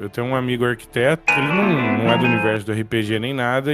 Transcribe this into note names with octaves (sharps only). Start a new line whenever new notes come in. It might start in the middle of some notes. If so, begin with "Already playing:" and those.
D3 A3 A#4 B4 G#5
D3 D4 F#4
A3 A#3 E4 F4 G4
B3 C4 D4 E4 B4 E5
F3 A3 E4 G#4 A#5
A4 C5 G#5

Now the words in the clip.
Eu tenho um amigo arquiteto, ele não, não é do universo do RPG nem nada,